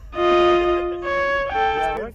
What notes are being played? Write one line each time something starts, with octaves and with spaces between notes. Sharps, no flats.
F4 D#5
C#5
A4 G5